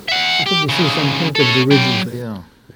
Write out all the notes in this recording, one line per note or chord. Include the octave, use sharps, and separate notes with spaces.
E5 F#5
G4
D#2 C#3
A4 C#5
F#3 G5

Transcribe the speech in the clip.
I think you see some hint of the ridges there. Yeah.